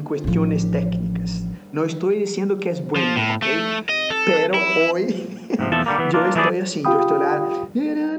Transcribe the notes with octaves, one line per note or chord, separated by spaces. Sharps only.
A1 F3
F3
A2
A3
D#5
A4
E4
G#2 C3 F3
B1 E2 E3 F3 A4 E5
D3 G3 A#3
E3 B3
A#3 D4 F4
E3 A3 E4 F4 G#4 D5
F4 G4 F5 G5 B5 D#6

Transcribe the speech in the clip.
cuestiones técnicas. No estoy diciendo que es bueno, ¿ok? Pero hoy yo estoy así, yo estoy lá.